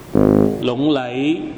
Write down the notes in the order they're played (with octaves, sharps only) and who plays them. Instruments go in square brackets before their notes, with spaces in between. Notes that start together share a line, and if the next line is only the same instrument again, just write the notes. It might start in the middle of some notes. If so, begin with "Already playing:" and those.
[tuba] G#1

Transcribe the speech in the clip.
หลงไหล